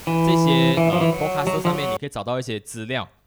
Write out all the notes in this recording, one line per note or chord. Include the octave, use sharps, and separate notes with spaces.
E3
E3
F3
E3
F#3
F#3
F3
F#3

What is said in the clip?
这些呃 podcast 上面，你可以找到一些资料，